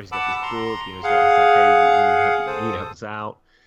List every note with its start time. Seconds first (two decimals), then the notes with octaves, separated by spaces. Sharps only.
0.12 F#5 A5 B5 D6 E6
0.43 A#5 C6
1.04 G#4 F5 F#5
2.47 A4 C5 D#6